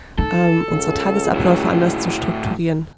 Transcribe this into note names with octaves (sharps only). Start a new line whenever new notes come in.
D#4 A4
C#2
A2 E4 F#4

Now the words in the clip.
ähm, unsere Tagesabläufe anders zu strukturieren,